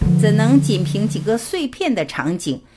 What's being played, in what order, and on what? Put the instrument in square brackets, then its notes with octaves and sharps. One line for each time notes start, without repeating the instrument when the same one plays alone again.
[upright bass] D3 F3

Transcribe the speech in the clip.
怎能仅凭几个碎片的场景？